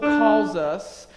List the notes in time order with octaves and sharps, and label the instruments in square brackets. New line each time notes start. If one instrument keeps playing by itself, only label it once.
[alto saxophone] D4